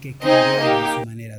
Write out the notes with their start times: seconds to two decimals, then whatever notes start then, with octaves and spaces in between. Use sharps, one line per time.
0.23 C4 D#4 G#4 D#5
0.59 A#3 D#4 G4